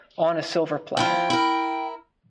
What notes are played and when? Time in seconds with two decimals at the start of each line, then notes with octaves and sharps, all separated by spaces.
0.97 F3 E4 F4 G5
1.30 E4 A#4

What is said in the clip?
on a silver platter.